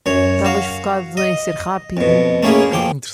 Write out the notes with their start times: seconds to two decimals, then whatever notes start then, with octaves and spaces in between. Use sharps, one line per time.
0.06 F#2 C#5
0.45 F#4 F5
1.17 D#5
1.97 F2 B2
2.43 A3 A#3 C#4 E4 G#4
2.72 F3 G5 D6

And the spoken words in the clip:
Estavas focado em ser rápido? É interessante.